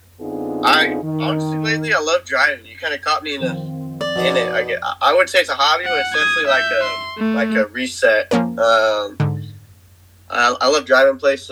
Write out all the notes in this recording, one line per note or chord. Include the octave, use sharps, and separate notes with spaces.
D3 B3 C4 D#4 F4 G#4
D#3
D#3 F3 C4
D5
B2 F3 D#4 D6
F#5
D#6 G#6
E5 G6
C6
A3
F3 A#3 C#4 A#4
G#2 D3